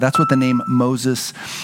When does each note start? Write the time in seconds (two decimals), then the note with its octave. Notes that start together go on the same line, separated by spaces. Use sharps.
0.15 E6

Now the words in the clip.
That's what the name Moses